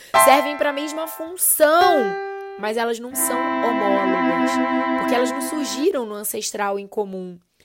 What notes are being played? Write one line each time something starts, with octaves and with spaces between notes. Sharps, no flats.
E5 G5 A5 C6 B6
G4
C4 E4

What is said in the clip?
servem para a mesma função, mas elas não são homólogas, porque elas não surgiram no ancestral em comum